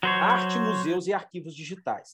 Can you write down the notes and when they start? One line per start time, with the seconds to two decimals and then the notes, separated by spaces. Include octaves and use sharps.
0.03 F#3 C5 C#5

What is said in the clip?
arte, museus e arquivos digitais.